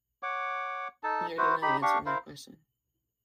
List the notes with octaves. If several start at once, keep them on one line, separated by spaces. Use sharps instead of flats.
C#5 F#5 D6
D#4 A4 A5
E4 F#4 B4 C5
D#4 G4 B5
D4 G4 F5 C#6
E4 A#4 C5 F5